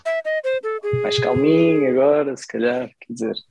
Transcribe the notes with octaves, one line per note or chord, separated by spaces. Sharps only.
E5
D#5
C5
A4
G#4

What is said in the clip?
Mais calminho agora, se calhar, quer dizer.